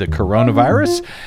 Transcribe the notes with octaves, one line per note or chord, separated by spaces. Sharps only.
D#2
E5
C#4
G#2
F4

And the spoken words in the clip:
the coronavirus.